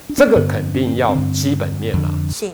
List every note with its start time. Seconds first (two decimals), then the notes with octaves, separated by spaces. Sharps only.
0.09 D4
0.18 C#4
0.27 C4
0.35 G2 D3 B3
0.74 C#4
0.87 C4
0.98 B3
1.09 C4
1.15 G2 D3
1.93 F2 D3